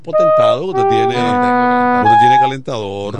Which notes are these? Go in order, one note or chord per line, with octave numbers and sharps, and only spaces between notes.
D#5
G4
B3
G#5